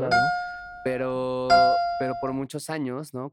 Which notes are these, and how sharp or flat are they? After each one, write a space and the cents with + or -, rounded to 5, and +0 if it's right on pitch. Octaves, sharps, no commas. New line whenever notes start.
F5 +35
F5 -10